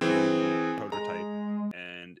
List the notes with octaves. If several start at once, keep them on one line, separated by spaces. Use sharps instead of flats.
E3 C4 G#4
G#3 A#5